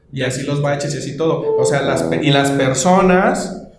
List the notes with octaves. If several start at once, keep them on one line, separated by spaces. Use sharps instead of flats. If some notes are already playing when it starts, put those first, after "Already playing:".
A4
E2
C#3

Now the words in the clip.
Y así los baches y así todo. O sea, las, y las personas